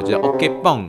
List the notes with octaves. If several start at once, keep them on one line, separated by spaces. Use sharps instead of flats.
G2
G3
C#3
C3